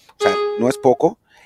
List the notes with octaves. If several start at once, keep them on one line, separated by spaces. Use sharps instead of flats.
G#4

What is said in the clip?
O sea, no es poco.